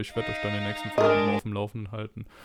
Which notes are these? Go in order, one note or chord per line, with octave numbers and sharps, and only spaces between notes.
D#4 F5
G#2 G#3 D4 A#4 D#5